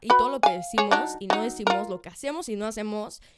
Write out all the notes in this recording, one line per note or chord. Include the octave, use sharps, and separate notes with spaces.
F#4 B4 B5
F5 G#5
G#4 C#5
F#3 D4 D#4
F#3 D#4
F4 A#4